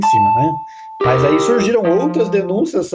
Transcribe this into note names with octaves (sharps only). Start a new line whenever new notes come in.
A5
G4 A#4
F3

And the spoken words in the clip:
cima, né? Mas aí surgiram outras denúncias